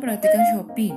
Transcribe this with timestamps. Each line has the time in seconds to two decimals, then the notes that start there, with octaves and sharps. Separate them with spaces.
0.23 D#5
0.37 F5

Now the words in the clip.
perhatikan Shopee